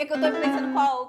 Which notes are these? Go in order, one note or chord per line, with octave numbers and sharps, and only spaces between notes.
C4
A4
E4
C#4
C4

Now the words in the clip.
É que eu tô pensando qual,